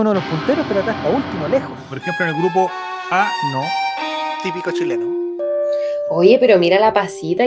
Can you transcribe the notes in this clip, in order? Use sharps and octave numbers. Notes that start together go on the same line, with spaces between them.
D2 C3
G#5
A4
F#4
A#5
G5
D#4
F4
D5
G4